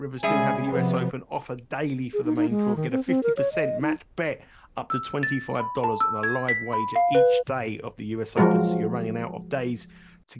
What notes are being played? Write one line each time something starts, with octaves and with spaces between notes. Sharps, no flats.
C#3 G3 G#3 G#4 E5 G#5
C3 F3 B3
G#4
D#4
D#4
G#3
D#3
C4
C4
A#4
C#5
D#5
D#4
E6
A6
B5
A5
E6
G#6
B6
B5
F5
B4
F3 F#3 G#3 F#4 A#4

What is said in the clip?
Rivers do have a US Open offer daily for the main draw. Get a 50% match bet up to $25 on a live wager each day of the US Open. So you're running out of days to